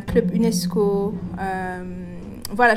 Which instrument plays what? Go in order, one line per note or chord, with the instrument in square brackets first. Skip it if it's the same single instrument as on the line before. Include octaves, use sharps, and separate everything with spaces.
[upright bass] F3 F#3